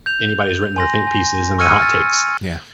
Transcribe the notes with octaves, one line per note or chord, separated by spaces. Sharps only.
G6 F7
G#5 C6 A#6
G#5
C#6 E6 F6 G#6 C#7 D#7
F6 A6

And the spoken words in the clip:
anybody's written their think pieces and their hot takes yeah,